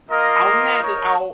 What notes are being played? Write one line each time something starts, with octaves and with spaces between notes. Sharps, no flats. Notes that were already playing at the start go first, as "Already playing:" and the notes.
A#3 F4 A#4 D#5
D#4 A#4 C#5